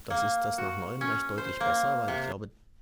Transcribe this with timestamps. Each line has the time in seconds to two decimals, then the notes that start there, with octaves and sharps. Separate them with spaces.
0.10 A#3
0.58 F#4
1.01 C#4
1.38 C5
1.60 A#3
2.08 C3